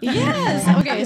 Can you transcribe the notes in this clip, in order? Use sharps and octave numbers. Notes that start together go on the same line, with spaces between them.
B2 D#3 A3 C#4
F3
C#3 G3 C4
F3 F#3 E4 F#5 C6